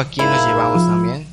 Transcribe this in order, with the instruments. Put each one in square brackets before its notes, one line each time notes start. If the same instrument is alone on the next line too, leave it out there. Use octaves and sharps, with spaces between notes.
[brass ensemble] G#2 A#4 F5 [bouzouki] E4
[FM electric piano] F3 F4